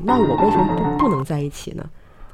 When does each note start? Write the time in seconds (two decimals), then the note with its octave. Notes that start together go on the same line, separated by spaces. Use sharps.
0.08 G2 A#5
0.23 D#3
0.38 G2 A5
0.48 A5
0.55 D#3 A#5
0.69 F2
0.84 D3
1.00 C6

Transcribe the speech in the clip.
那我为什么不不能在一起呢？